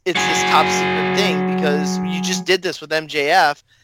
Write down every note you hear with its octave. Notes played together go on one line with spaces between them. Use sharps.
F#3 G#4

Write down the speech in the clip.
It's this top secret thing because you just did this with MJF